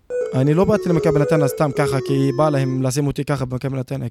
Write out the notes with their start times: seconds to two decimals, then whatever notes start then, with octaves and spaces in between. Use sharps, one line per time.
0.10 B4
0.21 A4
0.47 A4
0.73 F#4
0.90 A4
0.99 G#4
1.23 B4
1.49 A4
1.75 G#4
1.92 F#4
2.09 F4